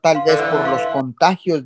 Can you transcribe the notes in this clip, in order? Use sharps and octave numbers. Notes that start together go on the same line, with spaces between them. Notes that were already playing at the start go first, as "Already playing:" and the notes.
F5 C6
D3
E3 B4
F5 C6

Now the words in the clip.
tal vez por los contagios